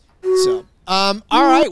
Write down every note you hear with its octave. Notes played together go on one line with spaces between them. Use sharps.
F#4
D4
E4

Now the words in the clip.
So, um, all right.